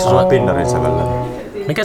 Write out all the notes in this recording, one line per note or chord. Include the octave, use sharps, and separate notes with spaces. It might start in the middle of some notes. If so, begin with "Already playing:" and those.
Already playing: F#3
B2
C#3
B2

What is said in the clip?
se. Ah, Pindarin sävellä. Mikä